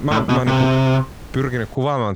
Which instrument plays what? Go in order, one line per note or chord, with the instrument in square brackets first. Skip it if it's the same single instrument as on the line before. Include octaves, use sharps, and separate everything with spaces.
[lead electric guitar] A2
B2
C3